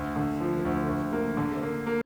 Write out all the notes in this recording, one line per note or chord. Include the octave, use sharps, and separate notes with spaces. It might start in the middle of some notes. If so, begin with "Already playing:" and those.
Already playing: D2
D3
F3
D2
D2
A#3
D3
A#3
A#3